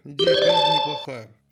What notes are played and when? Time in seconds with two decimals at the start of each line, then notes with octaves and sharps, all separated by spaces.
0.19 G4
0.27 C5
0.34 C#5
0.42 D5
0.49 A5